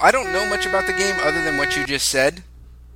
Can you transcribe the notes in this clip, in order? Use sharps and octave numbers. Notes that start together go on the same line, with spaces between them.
F#4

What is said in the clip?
I don't know much about the game other than what you just said.